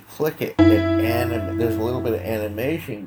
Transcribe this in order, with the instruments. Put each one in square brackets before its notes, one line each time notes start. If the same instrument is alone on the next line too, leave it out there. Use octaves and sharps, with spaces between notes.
[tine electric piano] F#2 [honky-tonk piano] E4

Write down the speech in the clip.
click it, it anim- there's a little bit of animation